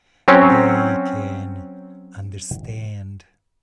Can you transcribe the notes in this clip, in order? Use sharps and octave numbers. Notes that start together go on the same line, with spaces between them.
F#3 C4 C#4